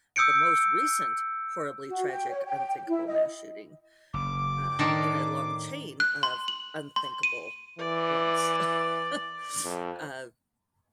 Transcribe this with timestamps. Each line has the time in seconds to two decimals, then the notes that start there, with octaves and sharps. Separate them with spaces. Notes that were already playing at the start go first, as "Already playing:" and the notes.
0.16 D#6 E6 G6 C#7 D7
1.88 F#4
2.09 G5
2.31 C#5
2.47 G5
2.88 E4
3.07 D#5
4.14 F#1 D6
4.79 A2 D#3 D4 D#4
6.00 F#6
6.23 C6
6.48 F#7
6.96 C6
7.23 D#7
7.79 E3 D5
9.64 F2